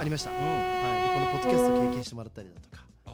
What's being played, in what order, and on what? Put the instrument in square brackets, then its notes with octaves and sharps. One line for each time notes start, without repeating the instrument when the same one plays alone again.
[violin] F#4
[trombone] B3